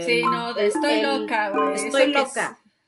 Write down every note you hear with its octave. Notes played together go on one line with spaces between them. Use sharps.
A#5 C6 E6
D#4
C#4 A4 C6
D5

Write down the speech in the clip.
sí, no, estoy loca, güey. Estoy loca.